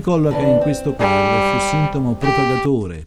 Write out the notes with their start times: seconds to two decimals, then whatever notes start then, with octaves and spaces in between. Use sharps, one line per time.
0.31 D3 E3 D4
0.61 C4
1.00 G3 D4 G#4
1.34 G#2
2.23 G4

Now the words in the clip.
colloca in questo quadro e fu sintomo propagatore